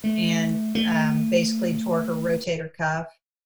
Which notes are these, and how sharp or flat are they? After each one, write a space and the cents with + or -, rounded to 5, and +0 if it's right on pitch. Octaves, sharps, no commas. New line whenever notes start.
A3 -20
A3 +20